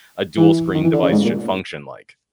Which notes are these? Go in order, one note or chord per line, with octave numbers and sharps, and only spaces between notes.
E3
D#3
E3
D3
C#3
G#2
A#2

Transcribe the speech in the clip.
a dual screen device should function like.